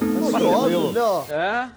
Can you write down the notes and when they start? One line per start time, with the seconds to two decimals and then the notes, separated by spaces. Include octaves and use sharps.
0.01 A3 B3 C4 D#4 A4